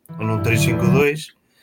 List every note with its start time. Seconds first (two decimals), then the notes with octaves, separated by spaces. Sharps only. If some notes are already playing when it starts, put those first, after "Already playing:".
0.09 E3
0.23 A3 E4
0.37 G2
0.52 D3 F#3
0.67 E2
0.81 C#3 F#3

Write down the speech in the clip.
num 3-5-2